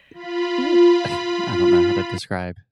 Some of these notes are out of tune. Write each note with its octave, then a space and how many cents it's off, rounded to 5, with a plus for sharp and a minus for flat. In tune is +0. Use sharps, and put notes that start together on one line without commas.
F4 +0 B5 +0